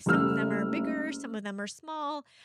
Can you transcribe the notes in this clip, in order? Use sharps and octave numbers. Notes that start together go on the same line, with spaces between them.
F#1 G3 A3 E6 F6